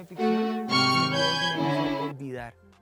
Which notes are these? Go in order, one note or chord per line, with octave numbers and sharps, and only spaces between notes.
A3 F#4
G#2 C3 G5 C#6 F6
C#5 G#5 B5 G6 G#6
D3 C#4 E4